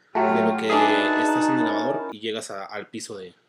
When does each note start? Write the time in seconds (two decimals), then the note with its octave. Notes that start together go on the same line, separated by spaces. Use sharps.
0.15 A2 F#3 A3 F4 G4
0.70 D4 D#4 F#4 G#4 B4 E5 A5
1.60 C#4 E4 A#4